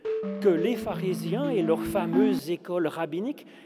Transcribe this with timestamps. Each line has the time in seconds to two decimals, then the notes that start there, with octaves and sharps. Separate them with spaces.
0.05 A4
0.23 G3
0.40 G3
0.57 A4
0.74 A3
0.92 E3
1.10 A3
1.26 E3
1.44 E4
1.61 A3
1.77 E4
1.96 A3
2.13 C4